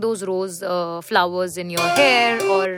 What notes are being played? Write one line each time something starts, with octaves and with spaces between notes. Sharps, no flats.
F4
G4
G4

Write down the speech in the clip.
those rose uh, flowers in your hair or